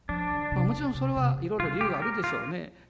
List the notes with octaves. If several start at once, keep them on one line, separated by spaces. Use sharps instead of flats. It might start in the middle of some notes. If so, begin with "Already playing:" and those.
F3 D4
D3
C3
C3
C3
D3
G3 F4
G4
A#4
F4